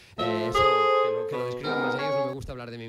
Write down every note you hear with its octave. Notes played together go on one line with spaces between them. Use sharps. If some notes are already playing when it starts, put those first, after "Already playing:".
F3 A3 F4 E5
G#4 A4 C5
B2
G#2 C3 B3 A#4
C#4 C#5